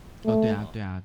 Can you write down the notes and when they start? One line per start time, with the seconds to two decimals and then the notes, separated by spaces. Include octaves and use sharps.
0.25 A3